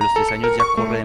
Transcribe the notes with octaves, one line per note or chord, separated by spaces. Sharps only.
A#5
A4
C#7
A#4
C#6
A3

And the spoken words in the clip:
los tres años ya corre de